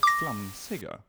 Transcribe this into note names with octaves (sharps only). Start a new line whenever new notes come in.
D6 A#6